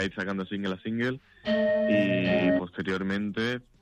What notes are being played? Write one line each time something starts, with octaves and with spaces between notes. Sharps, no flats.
A3 D#5
B2
F#3 G#3 C#4 D#5